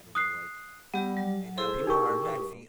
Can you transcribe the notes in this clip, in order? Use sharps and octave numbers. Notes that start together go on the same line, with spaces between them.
D#6 F#6 C7
G3 B3 G4 F#5
F#3
E4 G#4 A4 C5
D#4 G4 A#4 C#6